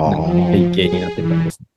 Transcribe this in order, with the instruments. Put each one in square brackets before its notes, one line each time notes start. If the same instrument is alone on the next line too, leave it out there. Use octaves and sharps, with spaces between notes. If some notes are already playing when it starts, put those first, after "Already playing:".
[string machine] F3
G#4
E3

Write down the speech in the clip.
背景になってる感じですね。